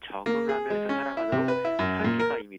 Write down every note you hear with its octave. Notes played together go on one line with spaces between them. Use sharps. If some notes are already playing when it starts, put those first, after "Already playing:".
A#3
G#4
G#3
C#4
E4
C3
B4
E4
F#2
A#2
A#4